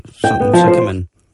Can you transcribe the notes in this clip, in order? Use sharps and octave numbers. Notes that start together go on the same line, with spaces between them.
G5
B3
F3
C5